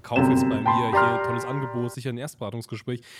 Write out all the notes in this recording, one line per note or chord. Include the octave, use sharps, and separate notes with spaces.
G1 F#2 C3 E7
G5 A5 B5 C6
G4 D5 A#5 C6 F6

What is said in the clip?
kauf jetzt bei mir hier tolles Angebot, sicher ein Erstberatungsgespräch.